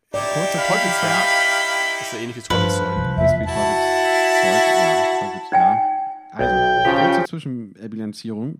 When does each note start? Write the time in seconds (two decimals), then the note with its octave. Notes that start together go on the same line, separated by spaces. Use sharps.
0.14 D#4 E4 G4 D5
0.59 F5 B5
2.50 G2 F3 B4
2.96 C3 E3 G3
3.17 E2 C3 A#3 E5
3.46 E4 F#4 A5
5.52 D#4 G5 G#5
6.39 B1 G5
6.85 C#3 F3 G4 G#5 A5